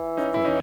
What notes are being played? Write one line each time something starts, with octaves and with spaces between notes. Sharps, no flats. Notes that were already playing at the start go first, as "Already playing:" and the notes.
Already playing: E3
C#4 D#4
E4
C#4 D#4